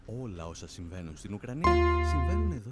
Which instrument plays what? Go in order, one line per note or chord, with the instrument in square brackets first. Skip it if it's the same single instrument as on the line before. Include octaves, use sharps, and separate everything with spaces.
[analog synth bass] D#2 [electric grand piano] F4 C6